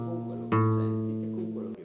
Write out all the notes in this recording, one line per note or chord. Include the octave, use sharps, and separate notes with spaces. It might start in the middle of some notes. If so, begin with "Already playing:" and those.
Already playing: A#2
A2